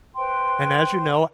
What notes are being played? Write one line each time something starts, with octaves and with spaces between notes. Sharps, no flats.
B4 C5 G5 C6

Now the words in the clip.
And as you know,